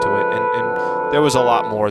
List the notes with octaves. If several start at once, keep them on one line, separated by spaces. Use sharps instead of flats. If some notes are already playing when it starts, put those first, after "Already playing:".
Already playing: F2 C#3 F3 G#3 A4 B4
F2 D3 F#3
C#2 C#3 F3 A3 A4 B4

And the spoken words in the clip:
to it, and and there was a lot more